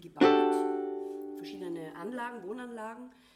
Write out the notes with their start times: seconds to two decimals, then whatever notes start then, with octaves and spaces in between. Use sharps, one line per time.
0.21 D4 F#4 G4 A4